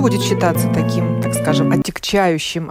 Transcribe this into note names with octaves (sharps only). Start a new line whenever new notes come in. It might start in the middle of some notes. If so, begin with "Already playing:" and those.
Already playing: A#2 F#3 B3
B4
G#4
A4
A#4
B4
A#2 F3 A3 C5
C#5
C5
C#5
D5
C#3 F#3 A3 C#4 C#5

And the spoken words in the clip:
будет считаться таким, так скажем, отягчающим